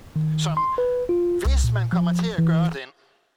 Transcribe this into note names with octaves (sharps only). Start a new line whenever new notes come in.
D#3
C6
B4
F4
C2
A#2
F3
E3